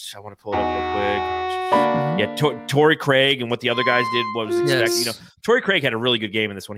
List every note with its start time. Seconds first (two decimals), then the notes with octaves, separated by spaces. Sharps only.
0.53 E2 D#4 F#4
1.72 D3 A#3 D4 B5
3.73 C6
4.46 F4